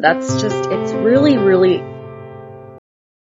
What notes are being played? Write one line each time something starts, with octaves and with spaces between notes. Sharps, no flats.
C4
C3
G4
A3
C4
C3
G4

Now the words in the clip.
That's just, it's really, really